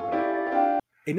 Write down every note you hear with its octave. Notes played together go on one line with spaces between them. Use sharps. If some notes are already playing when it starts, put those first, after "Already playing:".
Already playing: C#4 F4 A4
E4 G4 D5
D5
G4
D4 F4 G5